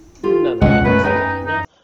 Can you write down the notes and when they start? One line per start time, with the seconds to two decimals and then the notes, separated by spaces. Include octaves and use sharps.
0.23 F4 G4 A4
0.61 C#2 B2 D#5 F#5
0.85 F#2 A3 B4
1.04 D#4 B4 G5 G#5
1.46 D#4